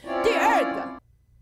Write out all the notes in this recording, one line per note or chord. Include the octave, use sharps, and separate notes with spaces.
C4 C#4 E4 F4 C#5 D5